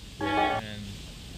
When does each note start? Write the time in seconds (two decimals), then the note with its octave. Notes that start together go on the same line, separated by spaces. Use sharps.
0.21 C#4 D#4
0.37 G#4 D#5 G5